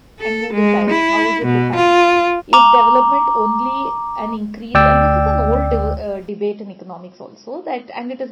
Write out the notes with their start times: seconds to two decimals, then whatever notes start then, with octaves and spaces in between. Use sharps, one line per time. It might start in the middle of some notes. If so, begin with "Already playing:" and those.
0.20 A4
0.54 G#3
0.91 E4
1.46 B2
1.76 F4
2.53 A#5 D6
4.74 D2 D5 G5 E6